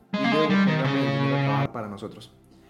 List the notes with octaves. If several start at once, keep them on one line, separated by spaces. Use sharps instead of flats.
G#3
A#3
G#3
G3
D#3
C#3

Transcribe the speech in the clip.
y luego pongamos el dinero a trabajar para nosotros.